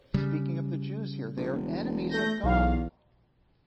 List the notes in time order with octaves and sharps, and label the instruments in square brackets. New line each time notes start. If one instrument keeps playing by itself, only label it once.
[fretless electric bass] C#3 G3
[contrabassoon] A#1
E1
[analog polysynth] A3 G6 A#6
[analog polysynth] B1 F5 [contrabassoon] E2